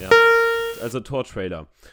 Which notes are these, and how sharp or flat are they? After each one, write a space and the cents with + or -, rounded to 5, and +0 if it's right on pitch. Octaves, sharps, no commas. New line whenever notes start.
A#4 -20